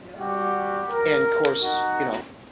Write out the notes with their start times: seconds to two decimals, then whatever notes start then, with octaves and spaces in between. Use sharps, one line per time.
0.19 G3 F#4 G4
0.91 A#4
1.62 D#4 F#4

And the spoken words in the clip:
Yeah. And of course, you know,